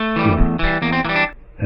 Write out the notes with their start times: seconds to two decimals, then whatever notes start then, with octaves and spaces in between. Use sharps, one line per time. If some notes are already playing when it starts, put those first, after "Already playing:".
Already playing: A3
0.16 E3 G3
0.38 E2
0.59 E3 G3
0.82 E2 A#3
0.93 C4
1.05 E3 A#3
1.09 G3
1.16 D4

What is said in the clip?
yoktur.